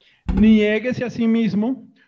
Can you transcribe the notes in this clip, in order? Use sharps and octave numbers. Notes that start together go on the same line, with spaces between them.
B3
A3